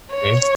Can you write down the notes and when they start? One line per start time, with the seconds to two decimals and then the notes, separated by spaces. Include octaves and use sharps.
0.12 C#5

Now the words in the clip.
Okay.